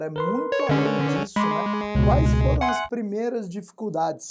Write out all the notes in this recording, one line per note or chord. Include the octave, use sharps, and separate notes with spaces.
A#4 B4 C6
C#5
D3 C#4
G#3 B5 C6 D6
C#2 B2
E5 F#5 G#5 C6